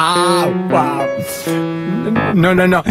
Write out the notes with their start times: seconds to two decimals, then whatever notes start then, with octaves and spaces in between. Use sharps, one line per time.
0.16 F3
0.48 F#3
0.70 C3
0.84 E4
1.00 C#5
1.47 E3
2.16 G1